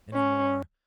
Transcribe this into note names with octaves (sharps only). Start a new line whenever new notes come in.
C#4